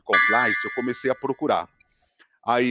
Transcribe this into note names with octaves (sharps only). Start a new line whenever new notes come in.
D6 F#6 G#6 A6 B6 C7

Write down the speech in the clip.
compliance, eu comecei a procurar. Aí